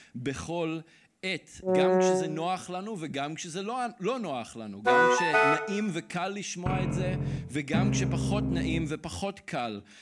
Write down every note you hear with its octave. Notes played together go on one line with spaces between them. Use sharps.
F#3
B3 F#4 B4
A5
A4 E5 F#5 D#6
F1 D3
C2 C3 D#3 G#3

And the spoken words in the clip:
בכל עת, גם כשזה נוח לנו וגם כשזה לא, לא נוח לנו, גם כשנעים וקל לשמוע את זה וגם כשפחות נעים ופחות קל